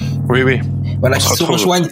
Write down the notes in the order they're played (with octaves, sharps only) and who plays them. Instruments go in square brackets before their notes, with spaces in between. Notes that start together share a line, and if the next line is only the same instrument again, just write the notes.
[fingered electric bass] G2 C#3 A3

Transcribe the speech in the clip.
oui oui voilà qui se, rejoignent.